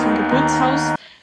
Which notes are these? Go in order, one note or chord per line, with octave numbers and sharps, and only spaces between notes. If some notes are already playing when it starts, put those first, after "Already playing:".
Already playing: D#2 D#3 B3 D#4
D#2 D#3 B3 D#4